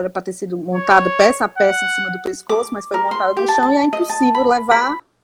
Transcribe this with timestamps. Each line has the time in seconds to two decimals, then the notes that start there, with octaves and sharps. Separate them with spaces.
0.75 C#5
1.58 F#5
2.49 D6
2.94 A#4
3.11 C6
3.37 G4
3.48 A5
3.63 A5
3.93 D#5
4.09 A5
4.35 B5
4.71 B5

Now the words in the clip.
era para ter sido montada peça a peça em cima do pescoço, mas foi montada no chão e é impossível levar.